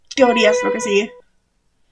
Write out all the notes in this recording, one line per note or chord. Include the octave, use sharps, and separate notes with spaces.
B4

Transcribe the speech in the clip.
teorías lo que sigue.